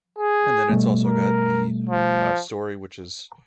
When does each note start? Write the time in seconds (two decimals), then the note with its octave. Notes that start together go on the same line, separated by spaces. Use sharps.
0.18 G#4
0.69 B2 G3 A3
1.06 A#4
1.89 F3